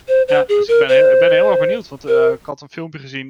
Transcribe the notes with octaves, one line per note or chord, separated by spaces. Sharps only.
C5
C5
G#4
A#4
C5
A#4